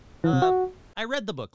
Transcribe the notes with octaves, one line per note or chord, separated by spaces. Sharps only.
E3
C3
F#4